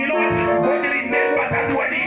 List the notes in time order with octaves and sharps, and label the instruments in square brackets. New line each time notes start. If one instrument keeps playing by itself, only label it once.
[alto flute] A3 [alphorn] F4 [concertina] A4 C#5 A#5
[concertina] F#4 C5 D#6
[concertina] F#4 B4 [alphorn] A#4 [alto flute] C#5
[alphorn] A#4 [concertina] C5 [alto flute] F5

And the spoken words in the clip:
You know what? God remember that one.